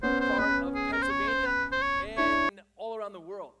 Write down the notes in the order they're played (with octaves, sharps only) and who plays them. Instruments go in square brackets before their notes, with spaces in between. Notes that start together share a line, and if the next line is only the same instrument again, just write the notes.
[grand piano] B3 C#4 [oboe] C5
[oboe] C5
[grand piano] B3 C#4 [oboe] B4
[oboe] G#4
A#4
C5
C#5
C5
B4
C5
C#5
[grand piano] D4 E4 [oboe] C#5